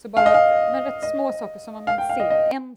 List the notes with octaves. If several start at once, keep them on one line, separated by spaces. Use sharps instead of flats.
F5
D#5
F5
D#5
F5
G5
F5
D#5
D#5